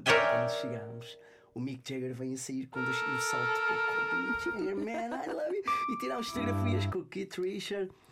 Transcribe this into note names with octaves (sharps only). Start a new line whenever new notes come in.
A#4 C#5 D5 E5 G5 G#5
A4 A#4
D6
G2 E4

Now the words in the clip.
Bem, quando chegámos, o Mick Jagger vem a sair quando eu, eu salto para o colo do Mick Jagger, man, I love you. E tirámos fotografias com o Keith Richard,